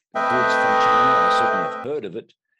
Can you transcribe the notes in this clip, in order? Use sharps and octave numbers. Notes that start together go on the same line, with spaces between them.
A3 C4 B4 D#5 E5 G5